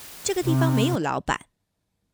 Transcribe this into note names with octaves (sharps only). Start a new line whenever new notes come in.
C3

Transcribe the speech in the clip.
这个地方没有老板。